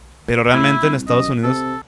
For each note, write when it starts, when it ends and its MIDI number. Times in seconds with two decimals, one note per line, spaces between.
0.53 0.75 45
0.53 0.92 64
0.82 1.04 36
1.08 1.30 42
1.08 1.30 75
1.44 1.75 48
1.44 1.80 69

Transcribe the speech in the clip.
Pero realmente en Estados Unidos